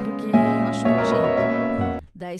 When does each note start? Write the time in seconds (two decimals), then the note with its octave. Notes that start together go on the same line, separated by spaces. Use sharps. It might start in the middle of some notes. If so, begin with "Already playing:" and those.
Already playing: C#3 G#3 B3
0.33 A#2 G#3 C#4 E5 G#5
0.85 B2 G#3 C#4 C#5 E5
0.98 A#4 C#5
1.11 B4 D#5
1.24 C#5 E5
1.37 B2 A#3 C#4 C#5 E5
1.81 F#5